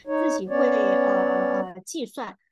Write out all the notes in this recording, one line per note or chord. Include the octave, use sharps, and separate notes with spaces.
D#4 C#5
B3 C#4 C#5 D5